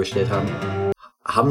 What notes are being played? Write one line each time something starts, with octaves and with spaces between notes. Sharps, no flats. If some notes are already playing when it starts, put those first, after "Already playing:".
B2
D2 D3
F2 F3
G2 G3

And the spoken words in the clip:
gestellt haben. Haben